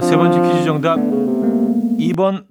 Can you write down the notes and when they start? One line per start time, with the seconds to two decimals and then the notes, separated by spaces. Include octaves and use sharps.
0.01 F3 C4 D4
0.96 D3 A3 B3
1.11 C#3
1.27 C3
1.42 G#3 A#3